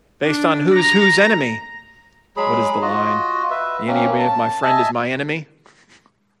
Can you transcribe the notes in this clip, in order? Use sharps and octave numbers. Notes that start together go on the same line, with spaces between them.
D4
A#5 A#6
F#3 G#3 G#4 B5
F4 F#4 D#5
B4 E5
F#3 A#3 C4 C#4
A5
D#5 E5 G#5 A5